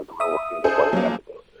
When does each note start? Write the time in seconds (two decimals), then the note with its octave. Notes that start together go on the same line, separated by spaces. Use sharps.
0.20 E5 D#6
0.64 G#4 A4 C5
0.93 F#3 A#3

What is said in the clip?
altura de unos 140 metros.